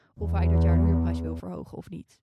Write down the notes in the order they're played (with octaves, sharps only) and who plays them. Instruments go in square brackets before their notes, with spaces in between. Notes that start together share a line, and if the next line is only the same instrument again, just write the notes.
[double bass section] E2